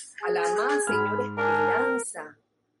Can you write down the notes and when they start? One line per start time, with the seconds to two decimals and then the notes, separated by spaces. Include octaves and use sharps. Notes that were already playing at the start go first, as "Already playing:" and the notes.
0.21 G#4 G#5
0.87 G#2 B5 F6
1.38 D4 A#4 G#5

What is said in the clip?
a la amada Señora Esperanza,